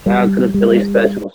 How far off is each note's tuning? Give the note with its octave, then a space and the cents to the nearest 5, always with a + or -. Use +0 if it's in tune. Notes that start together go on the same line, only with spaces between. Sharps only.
G3 +0
G3 +45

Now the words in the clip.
Shout out to the Philly special.